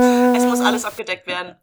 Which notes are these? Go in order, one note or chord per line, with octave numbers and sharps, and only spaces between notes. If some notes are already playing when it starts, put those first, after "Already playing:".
Already playing: B3